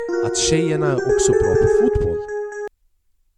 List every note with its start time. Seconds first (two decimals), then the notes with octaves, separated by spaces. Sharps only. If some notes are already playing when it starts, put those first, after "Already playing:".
Already playing: A#4
0.09 F4
0.13 F#4
0.25 F#4
0.85 F#4
0.98 G4
1.09 G#4
1.33 A4
1.43 G#4
1.55 G4
1.67 G#4
2.28 G#4
2.52 G#4